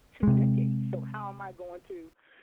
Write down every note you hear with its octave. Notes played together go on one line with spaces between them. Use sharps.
C3 G#3